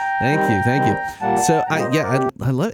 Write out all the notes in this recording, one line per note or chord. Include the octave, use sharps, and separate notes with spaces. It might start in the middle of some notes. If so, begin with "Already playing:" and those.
Already playing: G5 A#5
D#3 G3 C4
D#3 G3 C4
A#2 G3 A#3 F#5 A5
A#2 G3 A#3 G5 A#5
C5 D#5
C5 D#5
A#4 D5
C3 G4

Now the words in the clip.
Thank you, thank you. So I yeah, I I love.